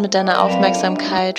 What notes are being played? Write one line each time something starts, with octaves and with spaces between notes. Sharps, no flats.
D5 D6
F#3 A#4 D#5 E5 G5 A5
C4 A4 B4 D5 F5 B5
F4 C#5 E5 F5
D4 D#5
F#3 G#3 D#4 F#4